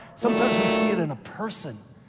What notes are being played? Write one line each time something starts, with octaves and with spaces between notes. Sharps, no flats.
A#2 D#3 F#3 A3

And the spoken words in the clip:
sometimes we see it in a person